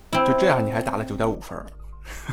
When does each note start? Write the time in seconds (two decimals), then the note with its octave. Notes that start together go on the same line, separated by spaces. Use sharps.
0.13 C4 E4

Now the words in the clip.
就这样，你还打了九点五分？